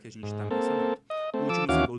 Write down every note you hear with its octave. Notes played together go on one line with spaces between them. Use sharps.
G#2
A#3 C4 A4
D#5
A3 C4
F3 A4 D6 E6
D#2 E3 C#4 F#4 F5 D6